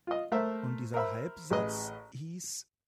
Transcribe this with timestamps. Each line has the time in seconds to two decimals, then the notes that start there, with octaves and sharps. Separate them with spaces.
0.07 F4 D#5
0.32 A3 A#4 C5 E5
0.94 A#4 C5 E5 B5
1.50 A1 G#4 B4 D#5